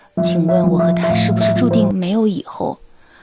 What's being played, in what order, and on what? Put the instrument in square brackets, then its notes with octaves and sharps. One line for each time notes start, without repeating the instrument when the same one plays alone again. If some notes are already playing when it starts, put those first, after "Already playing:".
[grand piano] F3 E5
E5
F3
E5
E5
A2 F5
E5
F3
C5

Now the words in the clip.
请问我和他是不是注定没有以后？